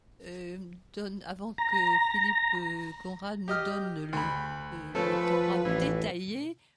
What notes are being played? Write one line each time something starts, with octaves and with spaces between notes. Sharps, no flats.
A#5
G4 D#5 F6
D2 B5
F3 A3 C#4 A4 B4
A1 E3